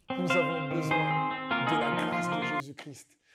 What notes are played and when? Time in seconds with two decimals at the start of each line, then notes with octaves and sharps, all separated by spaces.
0.10 C4
0.30 C4 C5 F5
0.51 C4
0.71 D#3
0.91 D#3 G#4 C5
1.10 C4
1.31 C4
1.51 A#3 F4 A#4
1.67 A#3 D#4 G#4
1.82 F4
1.92 F3
1.97 D#4
2.12 F3 F4
2.32 A#3
2.42 F4